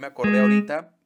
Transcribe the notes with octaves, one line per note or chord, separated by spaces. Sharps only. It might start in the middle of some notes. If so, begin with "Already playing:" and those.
G#3